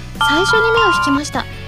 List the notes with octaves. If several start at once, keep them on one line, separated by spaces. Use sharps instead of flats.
A5 D6 F6 G7
B5 F6
C6 F6 F7